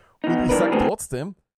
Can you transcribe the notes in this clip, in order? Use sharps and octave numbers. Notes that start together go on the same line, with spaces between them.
B2 D#4
E3 G3 D4 A#4 B4
A2 C#3 A3 C4 G#4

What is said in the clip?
Und ich sag trotzdem,